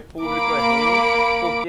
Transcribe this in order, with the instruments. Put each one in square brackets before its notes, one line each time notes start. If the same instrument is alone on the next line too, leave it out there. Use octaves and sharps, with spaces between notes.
[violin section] A#3 B5 D6 D7